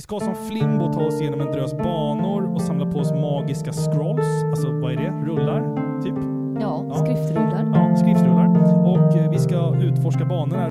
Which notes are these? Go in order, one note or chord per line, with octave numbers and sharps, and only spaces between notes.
A3
D3
A#4
D#4
A3
F3
G3
D#3
A3
D#3
A4
D4
A3
D3
C4
G3
A#3
D#3
A3
F3
A3
D#3
D#3
C3
F4
C4
A3